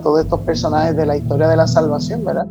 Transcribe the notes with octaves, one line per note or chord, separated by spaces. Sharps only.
G1
E2 A#2
A#2 D#3
B2 D3 E3 B3